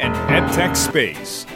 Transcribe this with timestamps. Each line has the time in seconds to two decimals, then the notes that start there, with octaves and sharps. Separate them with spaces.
0.03 E1
0.28 D#2 C#3
0.54 E1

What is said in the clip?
and edtech space.